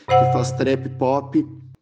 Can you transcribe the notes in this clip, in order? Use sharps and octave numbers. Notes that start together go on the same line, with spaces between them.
G2 C3 C5 F#5 E6